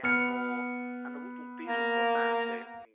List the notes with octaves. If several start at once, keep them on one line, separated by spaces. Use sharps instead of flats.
B3 F6 C#7
A#3